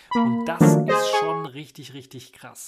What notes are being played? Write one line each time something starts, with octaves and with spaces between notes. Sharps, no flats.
A#3 B5
D#3 F3 F#3 A3 A#3 D4
G#4 C5 D#5
G#4 C#6